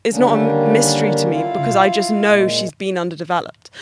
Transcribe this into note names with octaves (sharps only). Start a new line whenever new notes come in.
D3 D#3 G3 A#3 C#4 D4
E4 F4 F5
A#2 G#3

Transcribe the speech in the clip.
It's not a mystery to me because I just know she's been underdeveloped.